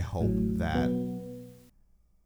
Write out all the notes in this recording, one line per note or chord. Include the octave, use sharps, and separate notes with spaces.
A1 A2 F#3
B2 F#3 B3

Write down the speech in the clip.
hope that